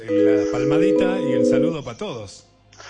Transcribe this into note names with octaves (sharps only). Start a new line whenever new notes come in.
D#4 B4
G#4
B4
D#4
B4
B3 C5
B3